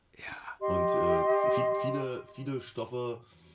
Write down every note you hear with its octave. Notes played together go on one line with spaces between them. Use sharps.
G4 D#5 C6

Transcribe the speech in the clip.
ja. Und äh, viel, viele, viele Stoffe,